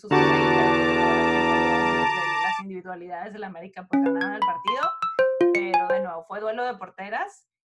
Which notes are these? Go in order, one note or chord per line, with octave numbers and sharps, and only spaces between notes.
E2 D3 F#4 G4 A5 A#5 D6
C#4
B4
G#6
B5
C6
E6
E6
C5
F4
C#7
G#5
C5